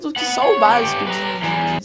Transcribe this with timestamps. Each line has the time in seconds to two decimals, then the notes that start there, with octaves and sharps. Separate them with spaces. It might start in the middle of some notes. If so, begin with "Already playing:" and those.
0.16 B3 F#5
0.43 C#5
0.66 B3 G4
1.07 B4 A#5
1.42 E2 E3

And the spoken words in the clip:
do que só o básico de, de, de